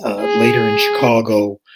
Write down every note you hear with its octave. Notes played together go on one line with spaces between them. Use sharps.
G#4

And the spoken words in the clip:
later in Chicago,